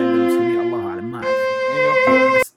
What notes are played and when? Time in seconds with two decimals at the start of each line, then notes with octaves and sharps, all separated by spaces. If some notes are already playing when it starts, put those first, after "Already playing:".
Already playing: C4 F4
1.24 C5
2.07 C4